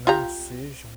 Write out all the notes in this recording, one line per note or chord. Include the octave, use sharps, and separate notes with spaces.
F4 G4 A#5